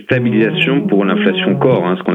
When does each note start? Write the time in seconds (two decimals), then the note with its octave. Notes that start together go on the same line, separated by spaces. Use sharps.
0.11 B2
0.39 D#3
0.53 F#3
0.62 E3
0.79 G#3
0.84 F#3
1.06 G#3
1.28 F#3
1.49 C#3
1.71 F#3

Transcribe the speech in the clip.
stabilisation pour l'inflation corps. Hein, ce qu'on